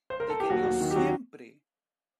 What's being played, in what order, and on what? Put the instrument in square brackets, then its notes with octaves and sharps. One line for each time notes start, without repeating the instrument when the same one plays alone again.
[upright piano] C5
A#4
A4
G4
D#2 F#3 F#4
D#2
D#3
G4
F#3 F#4